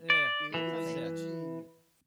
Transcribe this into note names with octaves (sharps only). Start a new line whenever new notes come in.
D5
E3